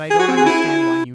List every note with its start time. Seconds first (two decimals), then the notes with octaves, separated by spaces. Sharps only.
0.11 G#4
0.19 F#4
0.28 C4
0.37 G#4
0.46 E4